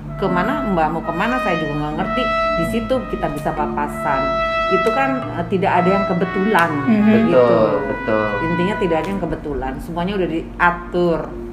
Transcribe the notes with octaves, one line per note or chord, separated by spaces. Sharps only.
E5
D#5
E5
D#5
E5
E5
F#4
F#4
G#4
A#4
B4